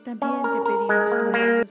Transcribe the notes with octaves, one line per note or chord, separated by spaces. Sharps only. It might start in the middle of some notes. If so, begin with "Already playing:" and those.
C#4
A#4
A#4
G#3
A#3
A#3